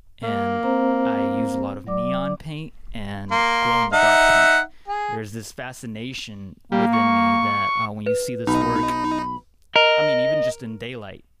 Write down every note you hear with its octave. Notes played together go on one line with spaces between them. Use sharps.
A#3
C4 C5 A#5
F#3 D5 D6
A#3 C6
D#4 E5 F#5
G#4
G3 A#3
C#6
B4
B1 D#4 B5
A#4 D#5